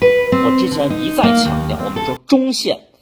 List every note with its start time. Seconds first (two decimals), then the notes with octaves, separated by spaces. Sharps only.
0.02 B4
0.32 C4
0.71 D3
0.90 D#4
1.23 A#3
1.45 D#2
1.79 C4
1.96 A4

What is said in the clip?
我之前一再强调，我们说中线